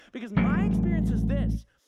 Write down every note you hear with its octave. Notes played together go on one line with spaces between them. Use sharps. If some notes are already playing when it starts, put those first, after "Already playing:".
A1 F#3 G#3 A#3